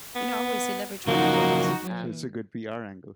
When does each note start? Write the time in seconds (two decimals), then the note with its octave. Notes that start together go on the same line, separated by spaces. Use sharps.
0.15 B3
1.07 C#3 F3 F#3 A#3 D#4 F#4